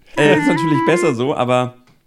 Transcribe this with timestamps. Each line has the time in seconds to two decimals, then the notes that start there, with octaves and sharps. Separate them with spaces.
0.17 E4
0.21 D#4
0.39 D4
0.57 E4
0.73 E4
0.91 F4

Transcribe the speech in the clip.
äh, ist natürlich besser so, aber